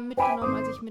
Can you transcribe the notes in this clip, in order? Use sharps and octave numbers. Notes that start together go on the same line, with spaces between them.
C5 E5 G5 G#5 B5 D6
G#1 C5 D6 D#6